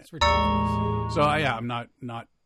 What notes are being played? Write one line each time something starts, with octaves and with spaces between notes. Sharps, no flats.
A1 D#2 G#3 D5 A#5 C#6 E6 C#7